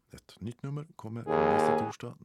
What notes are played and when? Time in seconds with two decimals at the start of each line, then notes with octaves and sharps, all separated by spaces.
1.28 D#2 G#4